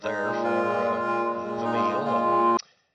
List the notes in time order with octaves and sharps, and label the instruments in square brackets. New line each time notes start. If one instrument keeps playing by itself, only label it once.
[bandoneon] G#3 D#4
A#2
G#3 F4
A#2
G#3
A#2
G#3
A#2
G#3 D#4
F4
A#2 D#4
G#3 F4
A#2